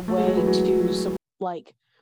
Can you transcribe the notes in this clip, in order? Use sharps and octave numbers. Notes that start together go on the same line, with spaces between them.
A3
G#3
F#3
E3
F#3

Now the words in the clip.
way to like